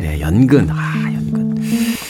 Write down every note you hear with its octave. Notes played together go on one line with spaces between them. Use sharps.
D#3
D#3
A3
A3
A#3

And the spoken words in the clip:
네, 연근. 아 연근.